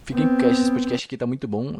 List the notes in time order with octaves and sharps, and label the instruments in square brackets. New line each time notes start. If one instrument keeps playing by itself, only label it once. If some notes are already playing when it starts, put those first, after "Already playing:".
[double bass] B3 C4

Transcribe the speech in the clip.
Fiquem com o cast, esse podcast aqui tá muito bom.